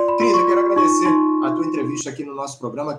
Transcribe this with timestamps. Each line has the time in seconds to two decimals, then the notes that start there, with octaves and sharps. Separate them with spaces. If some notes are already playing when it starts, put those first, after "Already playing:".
Already playing: F4 D5 C6
0.08 B5
0.20 F4 C6
0.34 C#6
0.48 F4
0.76 D#4 C#6
1.05 D#4 C6